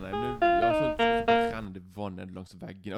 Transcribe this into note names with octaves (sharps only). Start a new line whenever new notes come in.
G#4
F4
F4
D#4
A#3
A#3